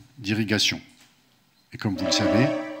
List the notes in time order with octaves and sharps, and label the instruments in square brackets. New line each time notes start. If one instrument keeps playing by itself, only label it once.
[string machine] D#4 C#5 D5 E5 G5 B5